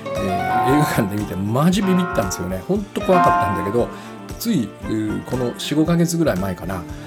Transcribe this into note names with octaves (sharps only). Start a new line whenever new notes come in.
C#5
D#5
F5
F#5
A#2 F3
A#2 F#3
D#5
F3 C4 D#4 F5